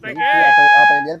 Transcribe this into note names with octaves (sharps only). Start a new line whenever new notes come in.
G#5